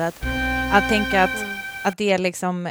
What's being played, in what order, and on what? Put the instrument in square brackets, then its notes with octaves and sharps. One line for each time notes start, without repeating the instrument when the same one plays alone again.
[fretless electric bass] B1 [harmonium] C4 [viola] G5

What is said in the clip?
Att, att tänka att, Mm. att det är liksom...